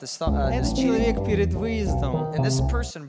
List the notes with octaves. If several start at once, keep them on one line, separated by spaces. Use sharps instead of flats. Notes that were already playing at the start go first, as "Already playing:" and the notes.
C#2
B1
A1
C4
A1
G2
E2
D#2
B1
D#3
C3
C2